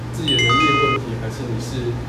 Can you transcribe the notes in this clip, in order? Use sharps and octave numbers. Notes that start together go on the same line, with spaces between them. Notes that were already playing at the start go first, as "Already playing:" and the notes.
F#7
C7
D#6
D#7